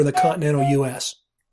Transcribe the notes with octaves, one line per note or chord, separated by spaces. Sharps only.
F#5
F5